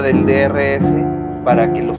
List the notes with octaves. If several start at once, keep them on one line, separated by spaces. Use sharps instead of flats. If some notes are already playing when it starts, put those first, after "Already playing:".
Already playing: G1 G#3
G1 F2 D#3 G#3
D2 D3 F3
D2 D3 F3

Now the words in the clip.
del DRS para que los